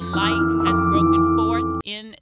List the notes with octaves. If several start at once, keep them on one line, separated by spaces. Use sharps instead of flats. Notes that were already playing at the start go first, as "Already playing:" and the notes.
Already playing: F2 D6
E3 F6
E6
F6
E3
E6
F2 D6
E3